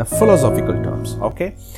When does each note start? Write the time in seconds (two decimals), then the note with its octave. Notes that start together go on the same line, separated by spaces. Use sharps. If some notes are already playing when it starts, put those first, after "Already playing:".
0.11 A1 D#5
0.21 C#5
0.30 A1 D#5
0.39 E4
0.48 A1 F#4
0.67 A1